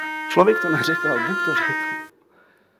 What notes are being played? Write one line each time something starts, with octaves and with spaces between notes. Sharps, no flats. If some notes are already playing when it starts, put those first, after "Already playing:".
Already playing: D#4
F4
E4
F4
E4
D#4